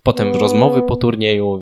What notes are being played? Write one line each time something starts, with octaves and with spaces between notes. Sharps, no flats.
B3